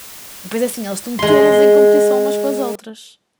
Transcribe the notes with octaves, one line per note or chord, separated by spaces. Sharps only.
G#3 C6